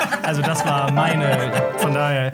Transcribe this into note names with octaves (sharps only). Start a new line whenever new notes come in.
G3
G3
D3 A5
D3
G3 F5
G3
E5
D3
C5
D3
G4
G3 A4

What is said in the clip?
also das war meine, von daher.